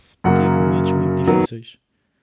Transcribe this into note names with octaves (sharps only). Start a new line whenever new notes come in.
F#2 C#3 F#3 A#3 F#5
D#3 F#3 B3